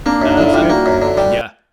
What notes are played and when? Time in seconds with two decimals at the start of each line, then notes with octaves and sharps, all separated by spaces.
0.06 A#3 D4
0.22 F#2 D#4
0.37 D3 E4
0.53 G3 F4
0.70 A#3 F#4
0.86 F#2
1.02 D3
1.17 G3